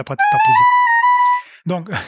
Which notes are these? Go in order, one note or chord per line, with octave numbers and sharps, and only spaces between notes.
G5
G#5
A5
B5
B5
A#5
B5
B5